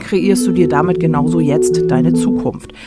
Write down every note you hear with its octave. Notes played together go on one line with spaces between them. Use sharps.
B3
A4
F#4
E3
B3
A4
F#4
E3
B3
A4